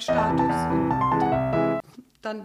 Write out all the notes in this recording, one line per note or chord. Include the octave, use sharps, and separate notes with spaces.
E2 D#5
A5
C3 E3
A5
E2
C3 E3
C2 A5
C6
C3 E3 G#3 A5
F#5
C2 E5
C3 E3 G#3 E5